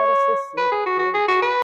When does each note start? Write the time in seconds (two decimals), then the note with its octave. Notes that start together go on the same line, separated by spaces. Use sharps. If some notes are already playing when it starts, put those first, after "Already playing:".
Already playing: C#5
0.58 B4
0.72 G#4
0.86 F#4
0.99 F#4
1.14 G#4
1.28 F#4
1.42 B4